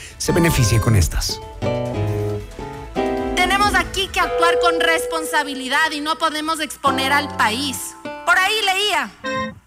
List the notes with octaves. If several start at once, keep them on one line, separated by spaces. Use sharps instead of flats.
C3 G3 G#3 A5 D6
C5
D3
A4
B2 A4 D5
G#2 G#3 E4 G#4
C#3 A4
B3 C4 E4 G4 A#4 D#5
G#4 A4 B4 F5 G5
F#2 E4 G4 C5 A5 C6 E6
D4
A3 C#4 C5 A#6 C7